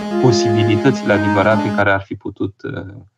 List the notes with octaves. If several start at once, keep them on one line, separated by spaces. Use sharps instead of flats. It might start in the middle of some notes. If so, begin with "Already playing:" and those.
Already playing: G#3
F4
D#4
G#3 D4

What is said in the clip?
posibilitățile adevărate care ar fi putut uh,